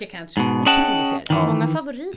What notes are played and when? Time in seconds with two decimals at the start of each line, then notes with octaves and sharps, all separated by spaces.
0.37 G#2 B2
0.66 C#4 G#4 D#5 F#5 G5 A5
1.30 D#3 E3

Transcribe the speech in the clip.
jag kanske, otrolig serie. Ja. Många favoriter